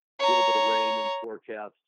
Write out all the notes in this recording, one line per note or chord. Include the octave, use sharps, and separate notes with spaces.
C#5 A#5